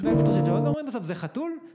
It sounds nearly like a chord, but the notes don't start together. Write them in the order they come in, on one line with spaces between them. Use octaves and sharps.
D4 E4 A#3 D3